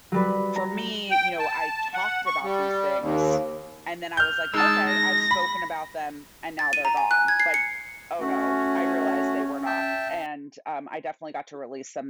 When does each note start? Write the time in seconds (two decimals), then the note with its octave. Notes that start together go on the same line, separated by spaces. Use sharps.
0.12 F#3 G3 B4
0.56 A#5
1.10 G5
1.39 A5
1.94 F#5
2.26 C#6
2.43 G3
3.00 D#2
4.17 F6 G6
4.54 G#3 D#4 A5 E6
4.88 A#6
5.31 B5
6.59 A6
6.73 D#7
6.85 A#5
6.97 G#5
7.11 F#6
7.28 G#6
7.40 C7
7.54 C#7
8.20 A3 C#4 F#4
9.66 E5 G5 A5